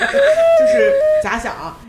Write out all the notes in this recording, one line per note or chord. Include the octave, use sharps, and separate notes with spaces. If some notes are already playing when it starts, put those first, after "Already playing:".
C#5
D#5
E5
D#5
C#5
D#5